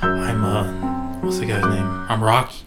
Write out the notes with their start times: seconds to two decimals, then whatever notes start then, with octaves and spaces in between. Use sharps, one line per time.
0.02 F#2 E6 G6
0.43 F#2
0.83 C4
1.23 F#3
1.54 G6
1.63 F#2 D6 F#6